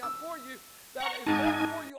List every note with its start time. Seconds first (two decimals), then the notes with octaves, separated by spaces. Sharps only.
0.03 E6
1.00 F#5 A#5 C#6
1.26 G#2 D#4 G#5 A5